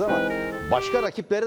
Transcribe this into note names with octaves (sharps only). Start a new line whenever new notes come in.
E3 G#3 C4 D#4 B4
A#4
A4
G4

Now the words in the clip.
ama başka rakipleri